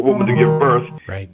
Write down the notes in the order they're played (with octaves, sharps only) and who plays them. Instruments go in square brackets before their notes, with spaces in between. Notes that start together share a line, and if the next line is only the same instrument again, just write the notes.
[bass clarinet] G#3
G3
B2
D#3